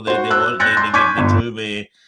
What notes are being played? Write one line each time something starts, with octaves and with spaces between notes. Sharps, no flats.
F#4 C5
E6 F#6
F#6 G6 A6 A#6 C#7
C6
C#6 D6 G6 G#6 B6 D#7
G1